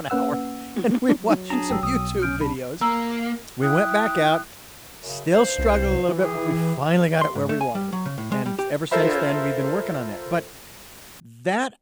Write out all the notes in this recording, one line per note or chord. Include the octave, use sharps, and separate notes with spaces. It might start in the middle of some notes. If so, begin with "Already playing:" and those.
A#3 C#4 B4 F#5 E6
F#3
D4 G#4 A5 A#5
F#1 G2 G5 E6
B1 D#6
C#4 F6 G6 D7
D4 B5
A#3 A#5 E6
E4 G5 D#6 F#6
F#2 C#3
G2 C5
C2
E3
E4 G4 G#4
C6
G#2
A3
G#5
G3
F#3
C#3
A2
G#3
G3
G4
F4 A4 A#4 C5 E5 B5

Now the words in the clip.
an hour and we watched some YouTube videos. We went back out, still struggled a little bit, but we finally got it where we wanted it. And ever since Good. then we've been working on that. But that